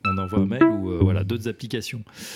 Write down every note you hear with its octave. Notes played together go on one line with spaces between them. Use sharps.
E6
G2
E4
G2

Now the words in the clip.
On envoie un mail ou euh, voilà d'autres applications.